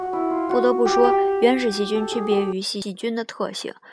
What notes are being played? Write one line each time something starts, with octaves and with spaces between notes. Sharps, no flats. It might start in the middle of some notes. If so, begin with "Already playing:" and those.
Already playing: F#4
E4
F4
F#4
G4
G4
A4
G#4
G4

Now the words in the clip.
不得不说，原始细菌区别于细细菌的特性，